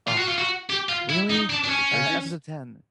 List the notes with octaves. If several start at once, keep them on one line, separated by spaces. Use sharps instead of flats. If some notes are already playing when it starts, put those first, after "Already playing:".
F4
F#4
F4
F#4
G4
F4
E4
D#4
D4
D4
C#4